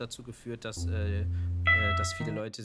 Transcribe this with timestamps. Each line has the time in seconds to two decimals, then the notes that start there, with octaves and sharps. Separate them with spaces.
0.77 F2
1.67 E5
2.20 D#3